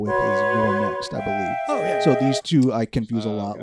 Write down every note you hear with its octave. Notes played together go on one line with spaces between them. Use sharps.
F#4 B4 C#5 C6
E5 F5 G5
G#4 D#5 E5 G5